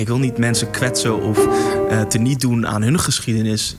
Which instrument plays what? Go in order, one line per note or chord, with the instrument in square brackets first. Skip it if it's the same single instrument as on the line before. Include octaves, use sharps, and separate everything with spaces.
[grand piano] A#3
G#2
G3
G#2
[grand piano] A#2 [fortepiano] G4
[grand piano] G3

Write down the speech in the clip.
Ik wil niet mensen kwetsen of uh, teniet doen aan hun geschiedenis.